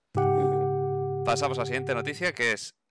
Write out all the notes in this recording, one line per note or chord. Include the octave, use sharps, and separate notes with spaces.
G#2 C#3 G4 F#5